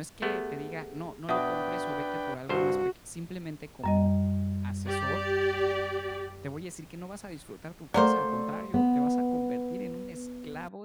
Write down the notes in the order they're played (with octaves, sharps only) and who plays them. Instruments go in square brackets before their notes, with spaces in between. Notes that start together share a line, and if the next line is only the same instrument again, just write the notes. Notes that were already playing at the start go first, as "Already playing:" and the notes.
[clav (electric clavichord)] A3 B3 [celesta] G4 G#4
[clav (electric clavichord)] B2 [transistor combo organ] D4 B4 G5 [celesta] E5 F#5 D#6
[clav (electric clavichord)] C2 G2 C5 [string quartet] F#4
[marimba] F#2 G3 D#5
[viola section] G4 D5
[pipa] F#3 A#3 C5 [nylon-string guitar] A3 D5
[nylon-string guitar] B3